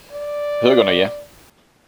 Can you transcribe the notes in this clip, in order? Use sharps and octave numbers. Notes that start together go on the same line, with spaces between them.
D5